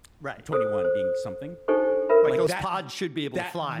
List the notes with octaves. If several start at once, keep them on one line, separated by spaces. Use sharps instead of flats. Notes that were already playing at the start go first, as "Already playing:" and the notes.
A4 C5 D#6
C5
D4 D#4 G4 A4 C5 C#6
A#4 B4 E5 B5